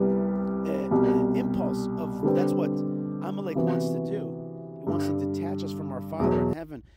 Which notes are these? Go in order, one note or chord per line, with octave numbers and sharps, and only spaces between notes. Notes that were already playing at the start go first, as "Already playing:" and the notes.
Already playing: C2 C3 G3 B3 E4
C2 B2 G3
D3 G3 C4 G4 B4
C3 E3 B3 F#4
G2 D3 G3
E2 B2 F#3